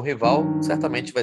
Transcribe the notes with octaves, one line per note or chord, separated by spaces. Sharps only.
G2 D#3 F#3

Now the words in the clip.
rival, certamente vai